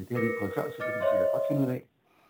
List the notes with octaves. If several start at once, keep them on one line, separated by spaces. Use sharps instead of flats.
A#4 B4 D6 A#6 C#7
B4 D#5 D6 F6 A6 C#7
C5 C#5 D#5 E5 C6